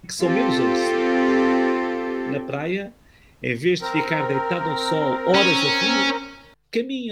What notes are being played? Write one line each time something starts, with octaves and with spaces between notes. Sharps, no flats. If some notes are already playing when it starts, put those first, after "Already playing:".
C4 F4 G4 A4
C4 A#4
C#4